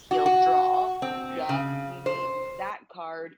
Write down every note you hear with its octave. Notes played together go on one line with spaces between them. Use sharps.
F#4
F#4
C4
C#3
C5